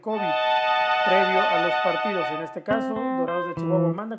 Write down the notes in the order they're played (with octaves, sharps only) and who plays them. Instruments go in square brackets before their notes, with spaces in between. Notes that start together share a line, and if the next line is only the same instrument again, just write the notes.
[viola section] D#5 F#5 A5
[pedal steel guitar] C4
C4
C5
E3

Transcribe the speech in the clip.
COVID previo a los partidos. En este caso, Dorados de Chihuahua manda